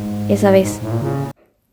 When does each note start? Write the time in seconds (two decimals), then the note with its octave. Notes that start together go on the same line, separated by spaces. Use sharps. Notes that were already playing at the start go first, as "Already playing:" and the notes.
Already playing: G#2
0.61 G#2
0.82 A2
0.91 A#2
1.02 C#3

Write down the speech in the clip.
esa vez.